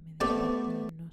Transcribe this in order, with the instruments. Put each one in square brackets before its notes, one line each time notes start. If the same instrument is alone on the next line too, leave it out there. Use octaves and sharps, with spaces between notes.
[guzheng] A3 [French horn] B3 [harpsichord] C4 G4 D5